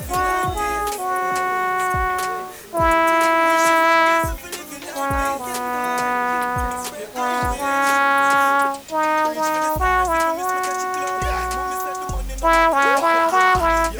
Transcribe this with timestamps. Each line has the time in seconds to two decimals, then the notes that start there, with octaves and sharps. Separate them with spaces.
0.10 F#4
0.55 G#4
0.99 F#4
2.75 E4
4.95 C#4
5.39 B3
7.15 B3
7.60 C#4
8.91 D#4
9.36 D#4
9.80 F#4
10.08 E4
10.38 F#4
12.43 E4
12.73 C#4
13.02 E4
13.32 F#4
13.60 E4